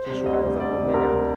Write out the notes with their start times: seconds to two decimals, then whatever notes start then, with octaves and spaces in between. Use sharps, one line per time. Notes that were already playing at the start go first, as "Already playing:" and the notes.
Already playing: C5
0.10 C3 G3
0.26 D2 D#5
0.43 C3 G3
0.60 D2 D5
0.77 C3 G3
0.94 D2 A#4
1.11 C3 G3